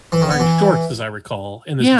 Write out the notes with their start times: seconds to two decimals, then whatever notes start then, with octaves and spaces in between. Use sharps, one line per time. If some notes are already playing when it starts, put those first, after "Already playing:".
0.12 E3
0.22 D#3
0.31 B3
0.40 E3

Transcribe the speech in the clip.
Wearing shorts, as I recall, in this Yeah.